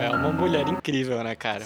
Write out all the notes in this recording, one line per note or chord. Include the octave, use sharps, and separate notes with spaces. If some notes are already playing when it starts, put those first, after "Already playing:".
Already playing: C#3
F2 F6
F#3
F#3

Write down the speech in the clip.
É uma mulher incrível, né, cara?